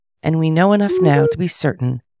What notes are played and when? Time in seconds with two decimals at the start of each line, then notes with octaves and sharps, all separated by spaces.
0.88 F4
0.93 F#4
1.15 A#4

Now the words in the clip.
and we know enough now to be certain